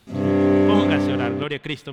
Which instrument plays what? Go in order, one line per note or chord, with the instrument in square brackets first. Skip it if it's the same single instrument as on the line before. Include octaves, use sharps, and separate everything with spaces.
[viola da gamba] G2 C3